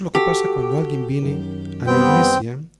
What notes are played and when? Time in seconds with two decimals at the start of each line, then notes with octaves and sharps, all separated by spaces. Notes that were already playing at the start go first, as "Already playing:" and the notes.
0.15 F#4 G4 A4
1.22 F#2 D#3
1.87 G3 B3 C4 G5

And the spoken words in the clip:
lo que pasa cuando alguien viene a la iglesia